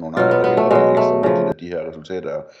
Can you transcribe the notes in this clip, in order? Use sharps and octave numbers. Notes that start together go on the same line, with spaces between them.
B2 F#3 F4
B3
B3
A3
B2 F#3 G#3
A3
C#3 F3